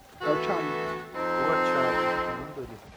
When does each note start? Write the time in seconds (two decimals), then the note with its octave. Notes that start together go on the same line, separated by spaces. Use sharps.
0.21 D2 E3 B3 F#4 A4 E5
1.13 F2 C4 D#4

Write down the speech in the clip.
É o Charlie. Boa, Charlie. Manda ele.